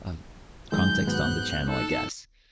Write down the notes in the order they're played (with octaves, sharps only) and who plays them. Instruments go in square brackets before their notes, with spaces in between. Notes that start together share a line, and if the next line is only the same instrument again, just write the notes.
[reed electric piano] D#3 F#3 G#3 [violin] G6
[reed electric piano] G#2 B3 F#4 [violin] F#6 G6
[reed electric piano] D#4 [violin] A4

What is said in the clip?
Um, context on the channel, I guess.